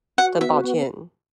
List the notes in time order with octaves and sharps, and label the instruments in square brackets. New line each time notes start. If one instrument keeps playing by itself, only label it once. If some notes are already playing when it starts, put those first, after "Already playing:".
[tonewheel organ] F#4 [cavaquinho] F#5
[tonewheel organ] B3 [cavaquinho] E5
[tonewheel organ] B3